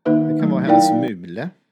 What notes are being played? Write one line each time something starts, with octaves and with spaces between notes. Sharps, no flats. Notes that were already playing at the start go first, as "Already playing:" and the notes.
D#3 A#3 D#4 B4 E5
F#3 A3
D#4 E4 A#4 D5 F5 G5